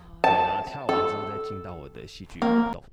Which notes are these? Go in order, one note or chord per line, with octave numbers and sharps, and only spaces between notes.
A5
A4
A#3